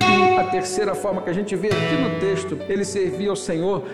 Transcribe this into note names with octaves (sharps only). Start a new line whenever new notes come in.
F#4
E3